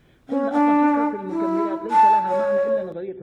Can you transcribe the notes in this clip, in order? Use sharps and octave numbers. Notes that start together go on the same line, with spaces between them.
C#4
D4
E4
A5
C#5